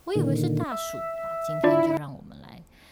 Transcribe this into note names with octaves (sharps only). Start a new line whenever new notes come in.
A#2 D3 D#3
E5
D4 E4 F4 D5